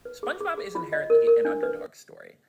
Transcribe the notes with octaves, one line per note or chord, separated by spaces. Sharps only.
B4
G#4
G#4
G#4
F4
D#5
A#4
A#4
D4
B4